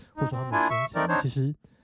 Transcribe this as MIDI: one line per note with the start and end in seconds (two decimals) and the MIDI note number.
0.17 0.29 63
0.32 0.50 60
0.52 0.68 58
0.52 0.68 62
0.52 0.68 64
0.52 0.68 65
0.52 0.68 80
0.70 0.85 76
0.70 0.85 85
0.95 1.05 57
0.95 1.05 60
0.95 1.05 63
0.95 1.05 70
0.95 1.05 74
1.09 1.20 60
1.09 1.20 62
1.09 1.20 63
1.09 1.20 72
1.09 1.20 73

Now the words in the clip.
或者说他们的心情，其实